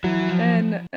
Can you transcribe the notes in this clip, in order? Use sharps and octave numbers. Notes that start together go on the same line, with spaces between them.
E3 F#3
F3